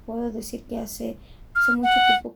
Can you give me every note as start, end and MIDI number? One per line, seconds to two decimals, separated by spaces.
1.55 1.74 89
1.83 2.16 78